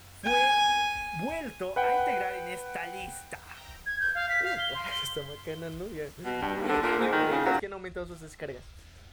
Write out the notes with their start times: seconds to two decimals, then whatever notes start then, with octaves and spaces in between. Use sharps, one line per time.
0.24 G#5
1.76 B4 F#5 G5
3.86 G#6
4.00 G6
4.15 F5
4.29 B6
4.44 F5
4.59 G7
4.74 C6
4.91 G7
6.25 B2
6.41 G2
6.56 D#2
6.69 D3
6.83 A#2
7.00 G#2
7.12 D#3
7.31 C#3
7.46 F#3